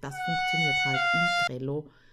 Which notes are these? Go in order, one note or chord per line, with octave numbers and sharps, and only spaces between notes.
F#5
F5